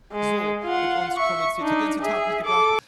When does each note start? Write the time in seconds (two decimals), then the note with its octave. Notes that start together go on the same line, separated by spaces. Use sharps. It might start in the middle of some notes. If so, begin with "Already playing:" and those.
0.12 G#3
0.64 F4 F#5
1.16 E5 C#6
1.59 D4 D#4
2.02 G#4 E5
2.45 A4 D6